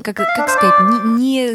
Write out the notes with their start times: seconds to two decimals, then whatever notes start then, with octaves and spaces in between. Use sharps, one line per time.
0.19 E5
0.28 F5
0.38 D4
0.47 C5
0.57 D5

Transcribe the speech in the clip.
как, как сказать, не, не